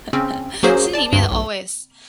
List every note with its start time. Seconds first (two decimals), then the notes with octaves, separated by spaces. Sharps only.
0.13 C#3 C4 C#4
0.63 F#3 A#3 C#4 F#4 G#4 C5
0.93 D5 A5
1.12 D2 G2
1.31 B1